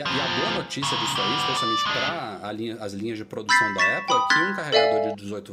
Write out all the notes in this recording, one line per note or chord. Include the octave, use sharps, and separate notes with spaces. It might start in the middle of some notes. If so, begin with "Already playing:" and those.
E2 F3
G#2 C#3
B3 G4
D5
G#3 D4
B5 E6 G6 A6 B6 C7
C#6 A6 B6 E7
G5 B5 D#6
C6 F6 F#6 G#6 A6 B6
A4 D5 E5 F5 G#5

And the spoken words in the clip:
a, e a, boa notícia disso aí, especialmente para linha, as linhas de produção da Apple, é que um carregador de 18